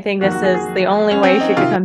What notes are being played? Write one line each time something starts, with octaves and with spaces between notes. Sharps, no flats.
F1 F2 D#3 F#3 A#3 F#4
F#4
G#4
G#4
C#4
C4
D#4
C3 D#3 F4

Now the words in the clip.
think this is the only way she could come